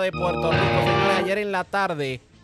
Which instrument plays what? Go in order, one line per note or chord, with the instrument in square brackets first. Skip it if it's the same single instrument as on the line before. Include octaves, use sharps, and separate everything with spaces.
[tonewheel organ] D#2 D#6 [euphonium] A#2
[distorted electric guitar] B1 [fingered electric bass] F2 A2 D3
[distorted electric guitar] G#2 D5 [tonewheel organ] G4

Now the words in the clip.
de Puerto Rico. Señores, ayer en la tarde